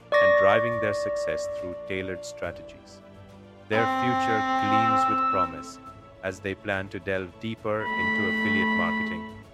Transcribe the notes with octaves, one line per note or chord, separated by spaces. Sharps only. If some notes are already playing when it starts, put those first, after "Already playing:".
D5 C#6 D6 A#6
C4
E6
A3 B5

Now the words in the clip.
and driving their success through tailored strategies. Their future gleams with promise as they plan to delve deeper into affiliate marketing